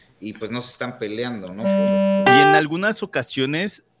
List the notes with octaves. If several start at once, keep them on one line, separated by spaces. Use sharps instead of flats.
G3
G4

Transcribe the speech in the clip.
y pues no se están peleando, ¿no? Y en algunas ocasiones,